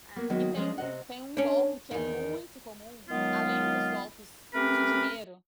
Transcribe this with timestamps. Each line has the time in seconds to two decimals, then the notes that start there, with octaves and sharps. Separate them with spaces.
0.16 A#3 B3
0.30 D#3 F#3 G#3 A#3 B3
0.55 F3 G#3 B3 C#4
0.78 C3 D#5 F#5
1.37 C#4 D4
1.91 E2 D#3
3.10 D#3 F#3 G#3 B3 F4
4.54 A3 C4 C#4 G4 A#4 B4